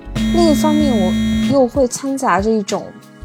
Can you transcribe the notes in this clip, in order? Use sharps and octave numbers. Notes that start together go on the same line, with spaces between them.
B2 A3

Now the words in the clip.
另一方面我又会掺杂着一种